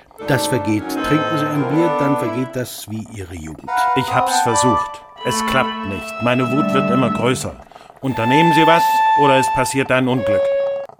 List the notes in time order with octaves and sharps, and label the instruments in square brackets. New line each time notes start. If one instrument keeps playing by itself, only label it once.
[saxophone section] D2 G#2 D4 D#4 A4
D#3 F#3 C#4
A2 A#3 C4 A4 B4 D#5
D3 E3 F3 C4 A#4
B3 D4 A4
E4
[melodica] B4 F5 F#5 A#5
B3 C4 D#6
F#5 G5 A5
D5 A5 B5 D6
[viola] A3 B5
E5
[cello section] D3 G3 A3
[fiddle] A5
C#5